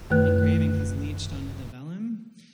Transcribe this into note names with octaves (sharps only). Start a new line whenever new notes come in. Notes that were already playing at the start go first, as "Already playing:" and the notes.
F#2 D#3 A3 B4 F#6